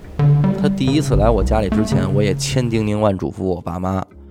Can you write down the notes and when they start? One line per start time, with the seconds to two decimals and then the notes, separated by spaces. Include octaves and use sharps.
0.19 D3
0.44 G3
0.87 C#3
1.13 G#1
1.41 C2
1.72 A3
1.92 C#3